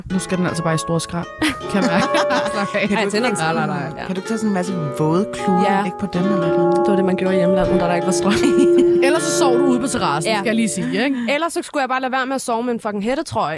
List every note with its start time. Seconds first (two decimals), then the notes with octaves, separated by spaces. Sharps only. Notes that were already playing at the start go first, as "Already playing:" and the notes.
0.10 E3 A3 B4
0.29 C5
0.48 C#5
1.23 D#5
1.61 C#3 F#3 A3 D#5
1.75 D5
1.88 C#5
2.03 D5
2.31 C5
2.37 C#5
2.46 B4
2.55 C5
2.74 B4
2.86 C5
2.98 B4
3.11 C#3 F#3 B3
4.17 A#4
4.25 A4
4.63 B2 G3 B3
5.39 G#4
6.14 D#3 G3 B3 F#4
6.23 F4
6.42 C#4
7.26 D4
7.64 D3 F3 G#3
8.01 E4
8.21 F4
8.32 F#4
8.39 F4
9.15 D3 F3 A3 F4
9.34 F#4
9.53 F4